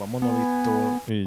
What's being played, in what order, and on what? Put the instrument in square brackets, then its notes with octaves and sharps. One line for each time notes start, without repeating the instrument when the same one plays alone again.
[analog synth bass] B3 [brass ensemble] B4 G#5